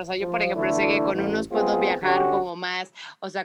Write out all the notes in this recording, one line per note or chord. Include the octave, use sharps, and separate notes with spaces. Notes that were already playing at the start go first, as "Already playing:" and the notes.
F3
D3 E3 A3 D4 E4
A1
G#3 B3 C4 F4 G#4
D3 C#4 F#4 G4